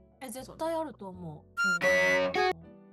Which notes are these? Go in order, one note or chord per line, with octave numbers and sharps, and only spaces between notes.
F6
F#2 C#5 B6
F#4 G#4